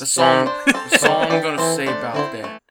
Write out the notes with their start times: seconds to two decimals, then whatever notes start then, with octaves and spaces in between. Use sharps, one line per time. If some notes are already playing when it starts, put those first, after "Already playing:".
0.18 C3 E3 G3 C4 A4
0.46 D4 C5
0.74 C4 A4 C5
1.02 D3 G3 C4 E4 A4 D5
1.30 E3 D4 G4 D5
1.58 E3 C4 A4 C5
1.86 A3 D4 C5
2.14 D3 C4 E4 C5
2.43 E3 A3